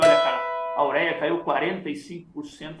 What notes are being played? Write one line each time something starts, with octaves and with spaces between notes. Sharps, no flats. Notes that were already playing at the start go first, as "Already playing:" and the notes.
B4 E5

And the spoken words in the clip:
olha, cara, a ureia caiu 45%